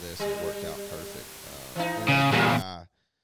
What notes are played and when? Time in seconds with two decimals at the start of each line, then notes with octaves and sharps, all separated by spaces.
0.20 G3
1.76 E3 D#4
2.08 C#3
2.32 E2 A#2 F#3 F4 A#4